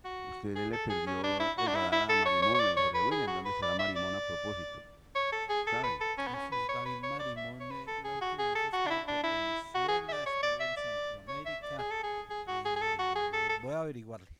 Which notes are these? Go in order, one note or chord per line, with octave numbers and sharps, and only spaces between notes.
F#4
G#4
A4
G#4
C#4
D4
E4
F#4
D4
E4
E4
A4
C#5
C#5
C#5
D5
C#5
B4
G#4
F#4
B4
D5
E5
D5
C#5
A4
G#4
A4
B4
A4
C#4
B3
C#4
B4
C#5
B4
C#5
D5
E5
C#5
B4
A4
G#4
F#4
G#4
A4
F#4
D4
E4
D4
E4
F#4
G#4
E5
D5
C#5
D5
E5
D5
C#5
E5
D5
G#4
A4
G#4
G#4
F#4
G#4
G#4
A4
F#4
G#4
A4
A4